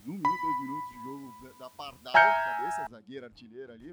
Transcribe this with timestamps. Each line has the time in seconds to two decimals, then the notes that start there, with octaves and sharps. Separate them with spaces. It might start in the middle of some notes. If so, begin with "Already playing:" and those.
0.25 B5
2.14 E5 G#5 A#5 F6 G6 C#7